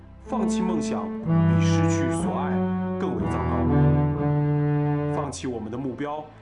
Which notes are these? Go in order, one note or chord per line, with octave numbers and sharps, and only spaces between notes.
A3
G2 E3
F#3
E2 B2 E3
D3
D3